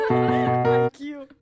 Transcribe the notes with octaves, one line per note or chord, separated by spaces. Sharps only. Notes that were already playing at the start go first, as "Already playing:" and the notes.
Already playing: A4
B2
B2
B2
B2 A#4